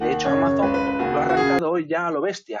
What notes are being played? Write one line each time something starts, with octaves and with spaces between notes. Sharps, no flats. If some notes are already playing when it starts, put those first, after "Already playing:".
Already playing: D#2 D#3 F#5
F#2 C#3 C#5
C#2 C#3 B4
B4
B4
D#2 C#3 F#4
F#4
C#3 G#4